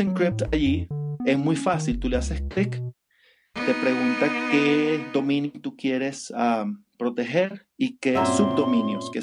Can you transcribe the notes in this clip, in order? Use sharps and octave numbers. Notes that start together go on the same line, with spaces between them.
F#3
A2
A#1
F2
D3
B3
C#4
D#3
F#1
C#2
B2
B3 D#4
G2 A#2 C4 C#4 F#4 E5 C6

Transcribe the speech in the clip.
Encrypt allí, es muy fácil. Tú le haces clic, te pregunta qué dominio tú quieres proteger y qué subdominios, que